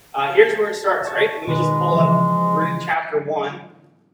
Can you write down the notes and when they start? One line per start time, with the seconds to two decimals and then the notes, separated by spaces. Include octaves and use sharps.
0.22 A5
1.05 A5 C#6
1.47 B2 D#3 G#3 B4
1.94 C#3 E3 F3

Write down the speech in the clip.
Uh, here's where it starts, right? Let me just pull up Ruth chapter 1,